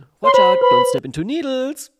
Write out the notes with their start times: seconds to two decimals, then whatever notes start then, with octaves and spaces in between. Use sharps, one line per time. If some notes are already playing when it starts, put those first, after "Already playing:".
0.24 C#5 C6
0.34 C5 B5
0.61 B4 B5